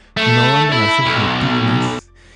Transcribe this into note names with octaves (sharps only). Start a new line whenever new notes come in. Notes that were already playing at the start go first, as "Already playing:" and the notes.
A3
E4
B1